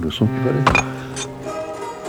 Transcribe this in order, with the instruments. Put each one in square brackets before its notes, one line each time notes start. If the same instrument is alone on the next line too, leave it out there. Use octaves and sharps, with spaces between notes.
[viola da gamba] C3